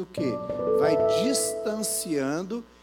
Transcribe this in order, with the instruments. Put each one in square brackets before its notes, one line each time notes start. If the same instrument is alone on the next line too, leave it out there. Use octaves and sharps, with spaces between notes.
[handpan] B2 F#3 B3 D4 D5
D5
B4
B2 F#3 D4 A4
E5
E5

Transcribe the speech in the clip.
o quê? Vai distanciando